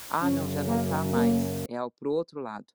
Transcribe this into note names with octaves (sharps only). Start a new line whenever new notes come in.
F#2 C#3 C#4
A#3
A#3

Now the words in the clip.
Ah, não, já não está mais. É para o outro lado.